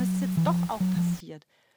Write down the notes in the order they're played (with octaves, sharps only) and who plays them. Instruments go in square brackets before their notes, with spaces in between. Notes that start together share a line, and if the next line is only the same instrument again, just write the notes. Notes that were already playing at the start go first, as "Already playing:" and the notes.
Already playing: [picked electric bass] F#3
E3
F3
F#3
F3